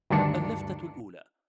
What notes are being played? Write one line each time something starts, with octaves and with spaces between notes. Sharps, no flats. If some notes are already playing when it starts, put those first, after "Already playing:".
D2 G2 D#3 D4 C#7